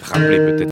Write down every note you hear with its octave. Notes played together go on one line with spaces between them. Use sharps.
D#3